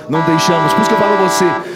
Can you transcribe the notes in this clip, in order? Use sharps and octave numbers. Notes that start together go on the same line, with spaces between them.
G3 D4 E4 G4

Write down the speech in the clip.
não deixamos. Por isso que eu falo para você,